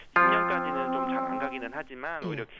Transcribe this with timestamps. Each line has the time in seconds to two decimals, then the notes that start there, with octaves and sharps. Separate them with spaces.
0.16 F3 C4 F4